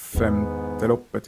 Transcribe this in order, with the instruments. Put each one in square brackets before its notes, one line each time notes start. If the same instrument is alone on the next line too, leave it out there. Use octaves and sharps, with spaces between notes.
[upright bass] E2 D#3 [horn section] G#2 B3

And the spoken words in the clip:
femte loppet